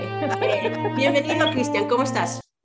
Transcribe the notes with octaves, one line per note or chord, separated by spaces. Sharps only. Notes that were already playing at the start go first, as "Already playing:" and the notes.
Already playing: A2 G4
A#2 D#4
A2 D#4
D4
A#2 C4